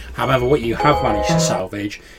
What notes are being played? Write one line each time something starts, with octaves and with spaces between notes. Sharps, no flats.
C#7
E4 G#4 B4 C5 G#5
D#5
E3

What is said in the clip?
However, what you have managed to salvage